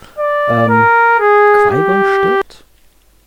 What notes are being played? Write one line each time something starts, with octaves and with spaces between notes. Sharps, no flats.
D5
A#4
G#4
G4